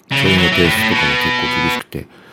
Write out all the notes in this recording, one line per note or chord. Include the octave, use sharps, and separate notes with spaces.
C#3
E3
F#3
E3
A2
A2
B2